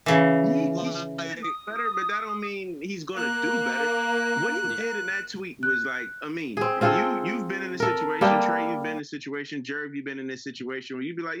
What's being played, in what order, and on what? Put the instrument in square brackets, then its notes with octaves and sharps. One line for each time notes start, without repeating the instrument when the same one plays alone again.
[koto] C#3 E3
[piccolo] D#6
[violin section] A#3 [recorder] F#6
[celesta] F#6
[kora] C4 G#4
C4 F4 G#4 A4
A4 A#4
G3 A#3 A4 G5